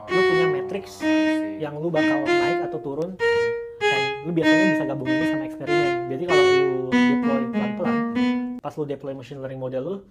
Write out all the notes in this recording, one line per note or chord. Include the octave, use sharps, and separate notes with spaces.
F#4
D#4
D#4
F4
A#4
G#4
D#4
D#4
F4
F#4
B3
A#3
G#3
A#3
B3